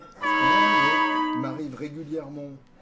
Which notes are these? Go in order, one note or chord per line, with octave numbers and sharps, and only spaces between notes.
D#4 C#5 B5